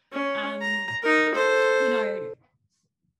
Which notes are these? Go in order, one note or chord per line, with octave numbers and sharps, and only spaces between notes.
C#4
A#5
D#4 A#4
A4 C5